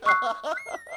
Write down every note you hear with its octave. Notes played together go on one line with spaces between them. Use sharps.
C#6 E6 F#6 C7